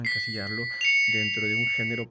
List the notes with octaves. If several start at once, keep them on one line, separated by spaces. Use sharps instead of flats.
B6 C7
C#7 F7